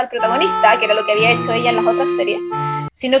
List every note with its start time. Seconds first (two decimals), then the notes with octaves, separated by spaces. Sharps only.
0.19 F#3 A4
0.84 D#6
1.14 A#2 E3 A3
1.64 F4
2.51 D3 A4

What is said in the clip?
al protagonista, que era lo que había hecho ella en las otras series, sino